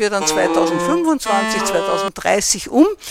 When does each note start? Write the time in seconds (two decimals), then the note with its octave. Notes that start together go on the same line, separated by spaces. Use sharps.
0.21 D#3
0.44 E3
0.67 F3
1.26 A3
1.61 G3